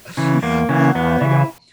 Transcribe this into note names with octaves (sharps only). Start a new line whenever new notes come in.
C#3 E3
E2 A#3
C#3 E3
E2 B3
C#3 E3 E4